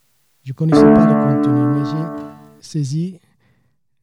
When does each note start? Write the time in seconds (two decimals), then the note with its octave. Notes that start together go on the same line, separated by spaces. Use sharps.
0.72 D3 A3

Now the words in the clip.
je ne connaissais pas le contenu, mais j'ai saisi